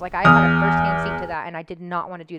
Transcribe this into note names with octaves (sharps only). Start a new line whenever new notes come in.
E2 D#6 F6